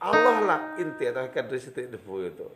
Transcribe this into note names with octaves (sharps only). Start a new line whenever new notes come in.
D#4